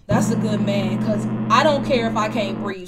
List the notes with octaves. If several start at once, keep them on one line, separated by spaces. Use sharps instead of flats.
B2 F3 G#3 A3